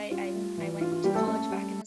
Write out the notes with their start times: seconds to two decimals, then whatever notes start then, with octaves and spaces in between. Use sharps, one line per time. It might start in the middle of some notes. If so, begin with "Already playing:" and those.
Already playing: C#4
0.10 G3 F4
0.34 A3
0.57 E3
0.80 D4 F4
0.92 F4
1.04 G3 A#3 G4
1.15 A3 A4
1.27 A3 C#4 A4
1.50 G3